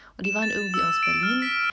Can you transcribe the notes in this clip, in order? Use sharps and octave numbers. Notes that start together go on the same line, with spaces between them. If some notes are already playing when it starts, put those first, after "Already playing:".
E7
A6
E6
D7
F6
B6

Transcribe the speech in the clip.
Und die waren irgendwie aus Berlin,